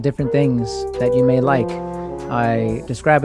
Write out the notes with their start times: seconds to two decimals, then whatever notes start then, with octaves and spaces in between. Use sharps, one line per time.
0.23 A#4
0.57 G4
0.96 B4
1.42 F3
2.07 C#3
2.53 E3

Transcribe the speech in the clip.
different things that you may like. I describe